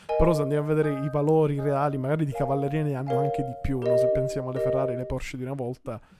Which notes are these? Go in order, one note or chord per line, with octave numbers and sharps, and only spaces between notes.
A#4 D#5 G#5
D#5 G#5 D#6 G6
D#5 G#5 D#6 G6
A#4 C#5 F5 G#5
A#4 C#5 F5 G#5
G4 A#4 D#5
G4 A#4 D#5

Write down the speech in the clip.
però se andiamo a vedere i valori reali, magari di cavalleria ne hanno anche di più, no? Se pensiamo alle Ferrari, le Porsche di una volta,